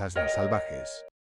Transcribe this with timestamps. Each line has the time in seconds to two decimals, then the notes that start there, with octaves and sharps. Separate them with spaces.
0.15 A#4 C#5 D#5 G5